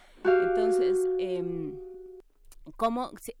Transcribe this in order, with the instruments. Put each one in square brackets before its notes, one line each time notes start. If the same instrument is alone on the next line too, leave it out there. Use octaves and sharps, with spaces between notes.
[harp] F#4 G4 F5